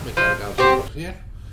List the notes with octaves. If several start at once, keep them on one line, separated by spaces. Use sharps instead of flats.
F3
C4 G4